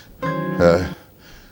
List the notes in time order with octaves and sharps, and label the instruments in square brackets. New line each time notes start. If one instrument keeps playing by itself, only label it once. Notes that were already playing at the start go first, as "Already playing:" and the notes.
[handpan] D#3 E3 C#4 [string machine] F#3 [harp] C5 G#6